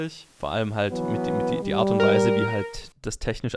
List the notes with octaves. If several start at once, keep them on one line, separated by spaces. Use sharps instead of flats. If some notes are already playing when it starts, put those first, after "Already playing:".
E3 F#3 B3
G3
A#4